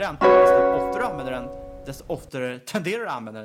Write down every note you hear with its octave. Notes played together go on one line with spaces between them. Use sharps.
C#4 F#4 B4 C#5